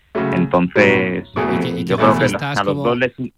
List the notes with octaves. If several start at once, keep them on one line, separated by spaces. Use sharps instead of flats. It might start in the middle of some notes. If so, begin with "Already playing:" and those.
C#2 C#3 F#3 A3
B1 A2 F#3
E1 E2 B2 A3
E1 E2 B2 A3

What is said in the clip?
Entonces, eh, yo creo que a los dos les,